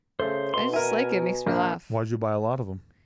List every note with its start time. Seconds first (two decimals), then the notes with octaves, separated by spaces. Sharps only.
0.20 C#3 A3 C5
0.54 B2 C6
0.74 A#4 E5 G#5
1.47 A#1 A#3